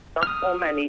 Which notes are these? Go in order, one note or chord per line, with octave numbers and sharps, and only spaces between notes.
D#6 F6